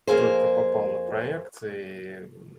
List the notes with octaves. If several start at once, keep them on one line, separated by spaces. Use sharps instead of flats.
F2 A#3 F4 G#4 C5